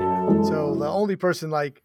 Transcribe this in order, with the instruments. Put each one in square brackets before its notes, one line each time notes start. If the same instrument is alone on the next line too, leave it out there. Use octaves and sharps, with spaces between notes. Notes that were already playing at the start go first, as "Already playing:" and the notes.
Already playing: [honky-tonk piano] F#2 A4
F#2 E3 G#3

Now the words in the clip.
Yeah. So the only person like,